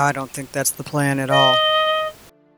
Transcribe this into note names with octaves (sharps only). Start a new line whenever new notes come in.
D#5